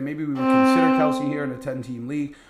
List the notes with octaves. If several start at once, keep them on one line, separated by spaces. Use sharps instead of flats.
C4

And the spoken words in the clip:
Maybe we would consider Kelce here in a 10 team league